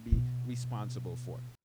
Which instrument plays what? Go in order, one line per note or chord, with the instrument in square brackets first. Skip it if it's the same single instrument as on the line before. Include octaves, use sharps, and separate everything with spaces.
[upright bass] B2